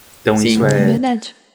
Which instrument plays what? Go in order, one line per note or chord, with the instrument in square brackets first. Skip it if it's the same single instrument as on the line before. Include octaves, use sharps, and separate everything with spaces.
[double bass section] C#3 G3 B3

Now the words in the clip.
Então Sim. isso É é. verdade.